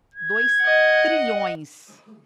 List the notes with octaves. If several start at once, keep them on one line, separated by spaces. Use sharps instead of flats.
G#6
D#5 F#5